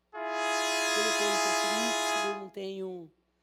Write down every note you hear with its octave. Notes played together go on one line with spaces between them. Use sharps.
E4 F4 G#4